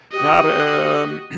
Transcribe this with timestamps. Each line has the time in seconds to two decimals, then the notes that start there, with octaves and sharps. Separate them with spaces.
0.12 F#4 G4 D#5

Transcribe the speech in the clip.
Ja, ehm,